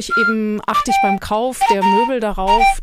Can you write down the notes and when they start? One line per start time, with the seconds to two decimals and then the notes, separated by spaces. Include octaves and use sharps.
0.11 F6
0.74 D6
0.89 G5
1.61 G5
1.67 A#5
1.82 A#5
2.48 A#5
2.59 G5